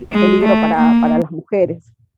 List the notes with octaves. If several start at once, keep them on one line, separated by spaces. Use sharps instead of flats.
G#3
A3
A#3